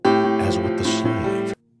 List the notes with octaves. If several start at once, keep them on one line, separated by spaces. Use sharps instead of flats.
A2 G4
A2
F3
F3
A2
A2
G3